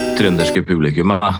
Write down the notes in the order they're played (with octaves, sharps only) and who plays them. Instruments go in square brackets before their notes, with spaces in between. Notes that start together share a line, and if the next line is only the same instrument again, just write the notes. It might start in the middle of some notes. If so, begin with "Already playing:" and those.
Already playing: [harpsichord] B2 D#4 G4
D4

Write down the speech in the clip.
trønderske publikum.